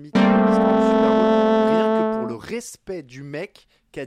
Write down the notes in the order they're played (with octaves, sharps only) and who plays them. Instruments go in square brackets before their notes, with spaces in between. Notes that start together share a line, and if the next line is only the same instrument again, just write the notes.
[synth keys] G3 A#3 C4 [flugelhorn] A3